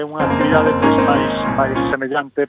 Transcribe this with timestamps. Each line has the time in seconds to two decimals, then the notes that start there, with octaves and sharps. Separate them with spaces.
0.20 F#1 F2 C#3 C4
0.30 A#3
0.41 C4
0.51 F#1 F2 C#3 A#3
0.66 C4
0.82 G#1 G#2 D#3 A#3 C#4
0.98 C4 D#4
1.13 G#1 G#2 D#3
1.45 C2 A#2
1.75 C#4 F4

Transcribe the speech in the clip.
unha actividade pois máis máis semellante